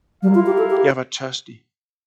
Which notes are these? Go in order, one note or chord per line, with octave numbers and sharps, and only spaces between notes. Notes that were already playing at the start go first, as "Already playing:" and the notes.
G3 E4 A#4 F5
F4
G4
A4
G4